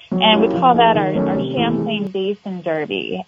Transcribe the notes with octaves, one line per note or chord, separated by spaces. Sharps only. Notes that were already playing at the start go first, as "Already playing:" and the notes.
F#3
A#3 C#4 E4 G4
F3
A#3 D#4 G#4
D#3
F#3 A3 C#4
C3
E3 A3
G#3